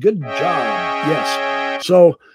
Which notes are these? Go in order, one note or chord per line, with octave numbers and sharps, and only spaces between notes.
C#4 G#4 C#5 D#5 E5 G5